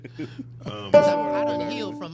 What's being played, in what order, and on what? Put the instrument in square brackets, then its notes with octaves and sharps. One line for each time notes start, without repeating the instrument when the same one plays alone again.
[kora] D4